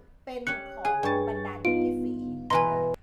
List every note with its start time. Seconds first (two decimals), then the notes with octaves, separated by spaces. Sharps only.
0.47 C#4 G4 C#5 F#6 C#7
0.85 G#4 G#5
1.03 G2 G5 A5 C#6 A6
1.65 B3 D#4 F4 D7
2.50 B2 E3 B4 G#5 A#5 C6